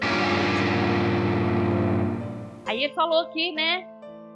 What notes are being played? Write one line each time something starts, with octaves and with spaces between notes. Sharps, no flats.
G2 A#2 C#4 G4